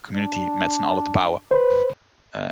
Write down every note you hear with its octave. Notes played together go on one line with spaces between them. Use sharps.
D4
B4 C5